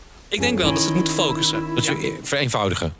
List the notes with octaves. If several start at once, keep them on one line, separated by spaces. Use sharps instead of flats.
F2 C#4 G#4
D#3 C#4 E4